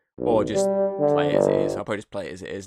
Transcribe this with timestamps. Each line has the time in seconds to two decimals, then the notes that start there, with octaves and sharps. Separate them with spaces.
0.18 B1
0.54 G3
1.00 D3
1.32 G1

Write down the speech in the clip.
or just play it as it is. I'll probably just play it as it is.